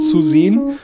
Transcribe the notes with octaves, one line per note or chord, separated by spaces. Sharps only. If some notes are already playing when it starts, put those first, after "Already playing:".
Already playing: D#4
C#4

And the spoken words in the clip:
zu sehen,